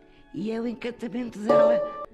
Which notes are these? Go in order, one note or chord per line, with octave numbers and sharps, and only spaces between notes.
D5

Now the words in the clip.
E é o encantamento dela